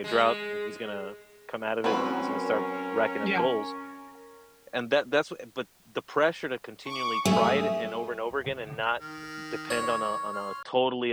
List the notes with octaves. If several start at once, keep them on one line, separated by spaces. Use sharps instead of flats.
G#3
F#2 C4 C#4 F#4 A#4 B4 C#5
C#6 D6
A3 G#5 D#6
D#3 F6
C#5
C6 F6